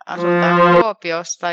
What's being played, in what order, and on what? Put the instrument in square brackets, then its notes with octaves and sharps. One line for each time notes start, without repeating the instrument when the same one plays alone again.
[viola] F3